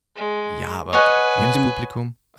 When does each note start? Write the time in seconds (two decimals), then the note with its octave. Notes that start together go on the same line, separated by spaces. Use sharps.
0.16 G#3
0.93 B4 C#5 D#5 F#5 G#5